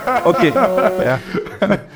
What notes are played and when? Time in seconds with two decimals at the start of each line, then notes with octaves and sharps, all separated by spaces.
0.15 F4
0.55 F#3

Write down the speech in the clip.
Okay. ja.